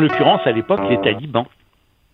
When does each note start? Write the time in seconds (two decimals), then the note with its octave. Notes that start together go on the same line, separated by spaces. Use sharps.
0.09 F#4 E5
0.77 G2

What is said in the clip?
l'occurrence à l'époque les talibans.